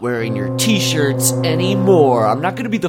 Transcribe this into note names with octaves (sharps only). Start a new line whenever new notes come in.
B2 C4